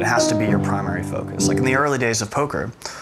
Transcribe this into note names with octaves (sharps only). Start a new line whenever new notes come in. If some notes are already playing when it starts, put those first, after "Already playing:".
Already playing: E3 F4
D#4
G2 D3 G3
G2 D3 G3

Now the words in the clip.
It has to be your primary focus. Like in the early days of poker,